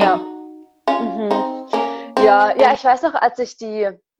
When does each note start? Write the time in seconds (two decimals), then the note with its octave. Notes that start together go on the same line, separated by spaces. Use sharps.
0.01 D#4 F#4
0.88 C#4 F4
1.31 C4 D#4
1.73 A#3 C#4
2.17 C4
2.59 A3